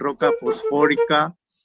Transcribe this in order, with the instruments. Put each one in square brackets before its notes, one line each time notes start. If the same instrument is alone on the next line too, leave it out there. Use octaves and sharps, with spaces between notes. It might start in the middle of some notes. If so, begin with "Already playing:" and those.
[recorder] B4
A#4
A4
A4
A#4
A#4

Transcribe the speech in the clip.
roca fosfórica